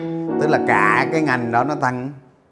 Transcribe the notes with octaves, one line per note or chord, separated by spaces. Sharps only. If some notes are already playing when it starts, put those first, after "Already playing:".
Already playing: E3
A#3 D4 F#4
E3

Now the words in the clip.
Tức là cả cái ngành đó nó tăng